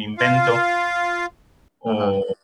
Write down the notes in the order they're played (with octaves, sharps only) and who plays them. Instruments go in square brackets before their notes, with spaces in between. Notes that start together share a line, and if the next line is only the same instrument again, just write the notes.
[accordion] F4 F5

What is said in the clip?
invento o,